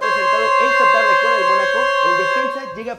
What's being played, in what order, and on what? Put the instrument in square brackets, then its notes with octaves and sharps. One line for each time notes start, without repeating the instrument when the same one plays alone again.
[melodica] C5 C#5 C6